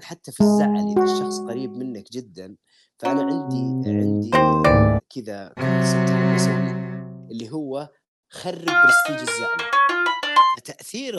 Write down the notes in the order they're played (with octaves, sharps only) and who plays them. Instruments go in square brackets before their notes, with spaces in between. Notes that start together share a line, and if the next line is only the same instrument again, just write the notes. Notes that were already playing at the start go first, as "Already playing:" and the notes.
[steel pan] G#3
F#4
[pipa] F#3 [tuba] C#4
[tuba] C3
G#2
[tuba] D#2 [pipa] C4 G4 C5
[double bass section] C#2 G#2 A3 [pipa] E3 C4 D5
[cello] C3 F#3
[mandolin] F4
F5
D#4
A#4
A#3
C#4
F4
B5
D4
C6